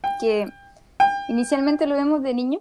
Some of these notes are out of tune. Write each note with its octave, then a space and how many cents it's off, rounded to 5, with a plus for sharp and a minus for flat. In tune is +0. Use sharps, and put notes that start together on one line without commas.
G5 +25
G5 +30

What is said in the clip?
que inicialmente lo vemos de niño,